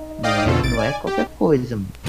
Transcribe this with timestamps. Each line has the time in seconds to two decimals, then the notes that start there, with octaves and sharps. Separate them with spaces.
0.23 D5 D#5 F5 G5 D#6
0.46 F2 B2 F4 A4
0.63 A1 A6 D7
0.77 D5 G#5
1.07 G4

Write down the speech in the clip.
Não é, não é qualquer coisa, mano.